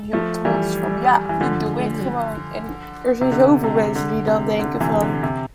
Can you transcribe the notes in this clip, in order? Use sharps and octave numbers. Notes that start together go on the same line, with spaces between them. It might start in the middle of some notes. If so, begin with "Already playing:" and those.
F3 A3
E3 G3
E3
D3 F3
C3
D3
C3
D3
C3
D3
C3 E3
D3
C3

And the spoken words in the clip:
heel trots, van ja, dit doe ik Mhm. gewoon. En er zijn zoveel Ja. mensen die dan denken van,